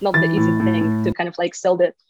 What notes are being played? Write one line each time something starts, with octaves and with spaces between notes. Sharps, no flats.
E3 A6
A2
A2
A2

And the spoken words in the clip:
not the easiest thing to kind of like sell the